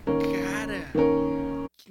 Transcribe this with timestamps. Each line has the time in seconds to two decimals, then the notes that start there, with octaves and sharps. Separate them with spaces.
0.07 D#3 A#3 C#4 A#4
0.95 D#3 A#3 C#4 A#4